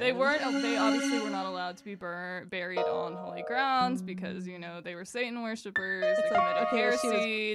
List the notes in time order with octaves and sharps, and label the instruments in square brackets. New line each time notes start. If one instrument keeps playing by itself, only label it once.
[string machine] C#4 F6 F#6 C7
[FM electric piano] A#4 C5 D5 D#5 F5 F#5
F#3
[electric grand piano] A6
[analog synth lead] D#5
[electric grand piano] F5 C#6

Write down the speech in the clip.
they weren't. They obviously were not allowed to be bur- buried on holy grounds because you know they were Satan worshippers. It's they like, committed okay, well, was- heresy.